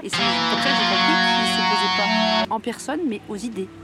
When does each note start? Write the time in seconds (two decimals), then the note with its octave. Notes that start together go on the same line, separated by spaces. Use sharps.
0.14 F3
0.20 E3 A#3
0.66 F#3
0.79 F3
0.93 F#3
2.07 A3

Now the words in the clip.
Et c'est comme ça que j'ai compris qu'ils ne s'opposaient pas en personne, mais aux idées.